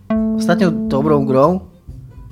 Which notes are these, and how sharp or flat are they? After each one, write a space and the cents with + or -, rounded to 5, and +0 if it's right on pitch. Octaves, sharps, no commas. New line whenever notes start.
A3 +0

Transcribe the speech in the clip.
Ostatnią dobrą grą...